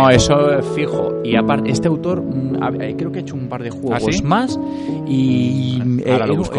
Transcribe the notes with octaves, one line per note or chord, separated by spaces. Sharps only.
E3 A4 C#5
F#4
E3 G#4
A4
B4
E3 A4 C#5
A2
E3 G#4 B4
F#2
C#3 F#4 A4
C#3
F#2
F#2
F#2
F#2 D#4
D#3
G#2